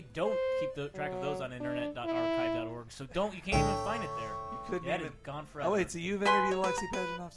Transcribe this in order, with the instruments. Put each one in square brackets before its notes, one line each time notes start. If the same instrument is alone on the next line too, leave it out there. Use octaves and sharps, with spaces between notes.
[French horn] C5
F#3
D4
E4
[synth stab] B1 A2 D3 [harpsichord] A3 C#5 G5 [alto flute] C#6
[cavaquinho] B4 G#5 B5 C6
C#5
B4
A#5
B4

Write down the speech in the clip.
don't keep the track of those on internet.archive.org. So don't you can't even find it there. You couldn't That even. is gone forever. Oh wait, so you've interviewed Alexei Pajitnov